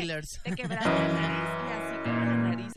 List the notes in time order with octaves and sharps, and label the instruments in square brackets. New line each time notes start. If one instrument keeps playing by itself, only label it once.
[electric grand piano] F#2 E3 D#5
[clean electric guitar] A#2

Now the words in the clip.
fillers. Te quebraron la nariz y así como la nariz